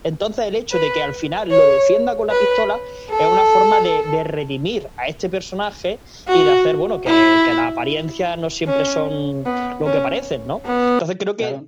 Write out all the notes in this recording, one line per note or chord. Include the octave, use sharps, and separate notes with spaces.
B4
C#5
B4
A4
F#4
E4
C#4
B3
C#4
B3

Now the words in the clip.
Entonces el hecho de que al final lo defienda con la pistola es una forma de, de redimir a este personaje y de hacer, bueno, que, que las apariencias no siempre son lo que parecen, ¿no? Entonces creo que, Claro.